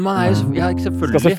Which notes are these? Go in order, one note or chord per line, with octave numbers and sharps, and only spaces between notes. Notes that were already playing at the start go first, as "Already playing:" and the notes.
A#2
G#2
C3
C#3
F2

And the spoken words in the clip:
man er jo så, ja, selvfølgelig. Skal se